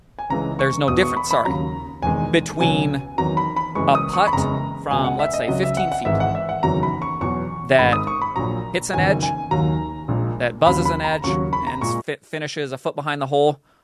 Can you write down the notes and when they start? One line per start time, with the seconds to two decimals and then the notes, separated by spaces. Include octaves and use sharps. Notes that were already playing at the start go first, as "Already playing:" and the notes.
0.19 G#5
0.30 C#2 C#3 E3 G#3 A#5
0.59 C#6
0.88 E1 E2 B2 D#6
1.02 C#6
1.17 B5
1.31 B5
1.45 D#2 C#3 F#3 A#5
2.02 E1 E2 D#3 G#3 G#5
2.60 C#2 B2 F#3 G#5
3.18 E2 D#3 F#3 A#5
3.37 B5
3.56 B5
3.75 F#1 F#2 E3 G#3 C#6
3.95 D#6
4.13 C#6
4.27 B5
4.33 F#1 E2 C#3 G#3 A#5
4.91 C#2 B2 G#3 G#5
5.04 F#5
5.19 E5
5.34 D#5
5.48 C#2 C#3 F#3 D#5
5.63 E5
5.77 F#5
5.92 F#5
6.05 G#1 G#2 E3 G#3 E5
6.20 F#5
6.35 E5
6.49 F#5
6.63 F#1 E2 D#3 F#3 A#5
6.83 B5
7.02 C#6
7.21 E2 B2 F#3 C#6
7.79 G#1 G#2 D#3 G#3 B5
7.93 D#6
8.07 C#6
8.22 B5
8.36 A#1 A#2 F#3 A#5
8.93 F#1 E2 D#3 F#3 G#5
9.23 G#5
9.51 D#2 D#3 F#3 A#5
10.08 A#1 A#2 G#3
10.66 D#2 C#3 F#3 B5
10.85 B5
11.04 A#5
11.24 D#2 C#3 F#3 C#6
11.53 B5
11.67 A#5
11.81 A#2 G#3 C#6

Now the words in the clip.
There's no difference, sorry, between a putt from, let's say, 15 feet that hits an edge, that buzzes an edge and finishes a foot behind the hole,